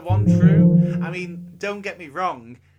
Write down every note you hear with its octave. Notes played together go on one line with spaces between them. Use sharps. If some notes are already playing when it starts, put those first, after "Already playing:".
G#2
F3
D#3
F3